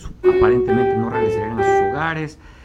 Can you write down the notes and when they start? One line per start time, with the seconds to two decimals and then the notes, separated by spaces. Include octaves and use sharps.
0.24 F#4
0.68 G4
1.13 A4
1.58 G4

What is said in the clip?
aparentemente no regresarían a sus hogares.